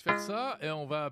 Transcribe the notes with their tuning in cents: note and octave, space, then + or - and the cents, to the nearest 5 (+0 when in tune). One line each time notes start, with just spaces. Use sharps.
G#3 -25 F4 -40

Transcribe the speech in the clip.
faire ça. Et on va